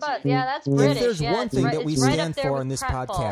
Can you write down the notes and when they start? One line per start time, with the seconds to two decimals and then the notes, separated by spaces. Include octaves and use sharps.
0.24 C#3
0.66 C#3
1.53 C3
1.96 C3